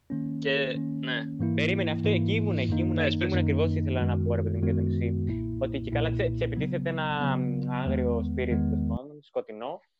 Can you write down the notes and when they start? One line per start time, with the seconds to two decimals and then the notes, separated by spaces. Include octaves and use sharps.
0.10 D#3 A#3 C#4
0.75 D#3 A#3 C#4
1.39 G#2 E3 A#3 E4
2.04 G#2 E3 A#3 E4
2.69 F#2 D#3 A#3 D#4
3.33 F#2 D#3 A#3 D#4
3.98 F#2 D#3 G#3 B3 F#4
4.62 F#2 D#3 G#3 B3 F#4
5.27 B1 A#2 A#3 E4
5.92 B1 A#2 A#3 E4
6.56 C#3 F#3 B3
7.21 C#3 F#3 B3
7.86 E2 D#3 G#3 B3
8.50 E2 D#3 G#3 B3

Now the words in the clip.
Και ναι, Περίμενε, αυτό εκεί ήμουν, εκεί ήμουν, Πες, εκεί πες. ήμουν ακριβώς ήθελα να πω, ρε παιδί μου, για το νησί. Ότι και καλά της επιτίθεται ένα μ, άγριο spirit, τέλος πάντων, σκοτεινό,